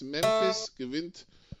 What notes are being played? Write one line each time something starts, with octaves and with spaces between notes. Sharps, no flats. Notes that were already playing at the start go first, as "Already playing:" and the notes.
A3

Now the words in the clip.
Memphis gewinnt